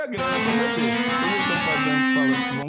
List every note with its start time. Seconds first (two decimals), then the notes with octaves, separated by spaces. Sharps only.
0.18 C4
0.32 A3
0.42 B3
0.48 A#3
0.79 A#3
0.94 B3
1.09 C4
1.25 C#4
1.40 D4
1.56 C#4
1.72 C4
2.33 B3